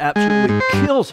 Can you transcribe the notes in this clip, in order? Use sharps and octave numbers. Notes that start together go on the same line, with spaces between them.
G#3
G#3
G#2
C5
G2